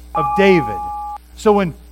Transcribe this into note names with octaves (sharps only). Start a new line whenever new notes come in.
G#5 D6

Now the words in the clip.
of David. So when,